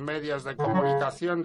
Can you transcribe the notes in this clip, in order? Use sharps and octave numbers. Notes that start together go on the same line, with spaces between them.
D3
A2
F#3
C#3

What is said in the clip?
medios de comunicación